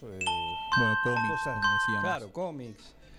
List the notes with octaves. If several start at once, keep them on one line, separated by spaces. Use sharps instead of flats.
E7
A5 G7
C6 G6
A5
C6 G6